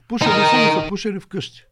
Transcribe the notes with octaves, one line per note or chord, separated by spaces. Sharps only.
D#4 A#4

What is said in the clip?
Пушили са, но са пушили вкъщи.